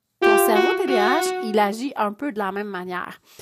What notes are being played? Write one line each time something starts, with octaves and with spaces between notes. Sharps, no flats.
F4 G4
F#4
F#4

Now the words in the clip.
ton cerveau TDAH, il agit un peu de la même manière.